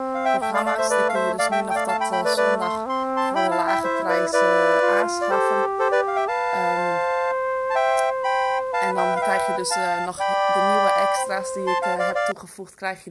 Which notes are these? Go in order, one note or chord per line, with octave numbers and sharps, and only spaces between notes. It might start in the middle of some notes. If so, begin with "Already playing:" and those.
Already playing: C4
F5
E5 G5
A3 E5 G5
D5 F5
D5 F5
C5 E5
B4 D5
F5
C5 E5
A3 D5 F5
E5 G5
G5
D5 F5
F5 A5
G5 B5
G5 B5
B4 D5
A3 B4 D5
C6
C4 C6
A5 C6
E4 G5 B5
F5 A5
E5 G5
C5 E5
B4 D5
E4 B4 D5
F4
D5
G4 A4 C5
A4 C5
B4 D5
F5
E5 G5
B4 F5 A5
C5
A5
E5 G5
G5 B5
B4 F5 A5
E5 G5
F5
E5 G5
F5 A5
D5 G5 B5
C5
A5 C6
F5 A5
D5 F5
D5 F5